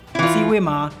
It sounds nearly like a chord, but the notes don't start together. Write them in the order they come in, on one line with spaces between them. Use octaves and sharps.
E4 E3 F4